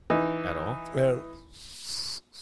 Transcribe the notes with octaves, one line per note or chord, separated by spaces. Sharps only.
E3 D#4